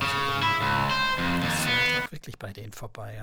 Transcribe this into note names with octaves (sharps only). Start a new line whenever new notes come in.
C#3
E4
C#2
C5
F2
D#2
B3